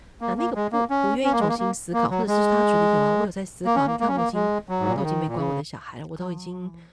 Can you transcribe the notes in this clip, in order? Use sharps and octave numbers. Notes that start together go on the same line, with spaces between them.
A#3
A#3
G#3
A#3
C#4
C#4
A#3
G#3
A#3
A#3
A#3
F#3
G#3
A#3
C#4
A#3
A#3
C#4
A#3
G#3
F#3
G#2
A#2
C#3
D#3
A#2
C#3